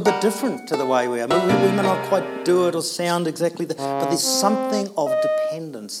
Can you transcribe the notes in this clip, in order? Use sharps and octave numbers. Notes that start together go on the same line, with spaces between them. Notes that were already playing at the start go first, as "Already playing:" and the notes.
G3 A#4 F#5
A4
G3 F#4 B4 E5
C3 A#3 D4
G#3 A#4
C#3
C4
D#5